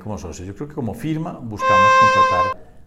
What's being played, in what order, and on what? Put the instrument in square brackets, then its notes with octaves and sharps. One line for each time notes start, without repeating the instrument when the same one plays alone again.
[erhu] C5